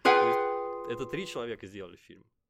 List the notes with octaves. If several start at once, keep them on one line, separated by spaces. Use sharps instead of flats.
F4 G#4 B4 F#5 G5